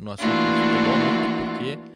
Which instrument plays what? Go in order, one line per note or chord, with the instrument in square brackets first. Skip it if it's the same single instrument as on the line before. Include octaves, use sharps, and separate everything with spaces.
[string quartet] E3 A3 A#3 D4 F4 F#4